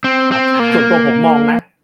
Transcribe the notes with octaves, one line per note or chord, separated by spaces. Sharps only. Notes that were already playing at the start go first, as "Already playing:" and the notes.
C4
C4
A#3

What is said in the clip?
ครับส่วนตัวผมมองนะ